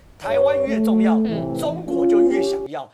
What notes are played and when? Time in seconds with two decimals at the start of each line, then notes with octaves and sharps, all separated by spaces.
0.24 G2 C#5
0.68 A3
1.28 A2 C3 E3
1.88 C#4 F4
2.29 C#4 G4